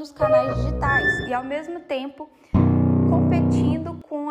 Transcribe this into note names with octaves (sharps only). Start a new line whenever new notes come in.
D#5
B1
A6
F#2 B2 D#3